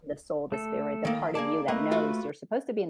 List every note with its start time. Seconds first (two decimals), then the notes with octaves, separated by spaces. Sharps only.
0.52 A3 A4
1.05 D#3 A#3
1.35 A#3 G#4 D5 A5
1.68 A3 A#3 B4 D#5
1.91 F4 F#4 A4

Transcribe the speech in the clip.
the soul the spirit the part of you that knows you're supposed to be in